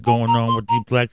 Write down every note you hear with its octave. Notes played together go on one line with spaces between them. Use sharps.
G#5
A#5
C6
A#5